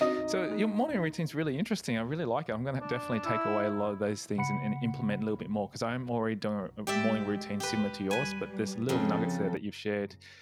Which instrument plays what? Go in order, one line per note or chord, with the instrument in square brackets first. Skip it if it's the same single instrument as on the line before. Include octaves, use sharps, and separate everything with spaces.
[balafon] C4 D4 F#4 [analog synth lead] D#4 [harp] D#5
[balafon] A3 G#4
[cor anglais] D4
[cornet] E4 [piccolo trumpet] E6
[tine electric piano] C#3 F#5 B5 C#7
[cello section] G#3 [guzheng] G4 D5 E5
[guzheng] G4 B4
[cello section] G3 [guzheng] B4 G#5
[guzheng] F2 C#3 [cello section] F3 A4